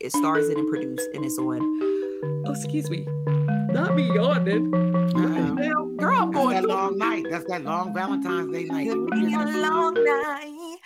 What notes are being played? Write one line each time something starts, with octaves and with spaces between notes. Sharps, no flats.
D4
A4
D#4
B4
B4
D#4
D#4
D#4
G4
B4
D3
G#3
D3
D3
D3
D3
G#3
F3
F3
F3
F3
D#4
F3
F3
D#4
C4
B3
G4
F#3
E4
B3
G4
G4
E4
B4
B4
G#3
G#3
C#4
F#4
F#4
C#4
F#4
A3
A3
F#4
F#4
A#4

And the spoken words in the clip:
is stars in and produced and it's on oh excuse me not me yawning Uh-uh. girl i'm That's going that long night. That's that long Valentine's Day night. Give me a long night.